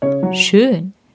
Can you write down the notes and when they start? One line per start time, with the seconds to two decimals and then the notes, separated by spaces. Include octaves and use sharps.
0.02 C#3 C#5
0.23 F#3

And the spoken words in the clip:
Schön,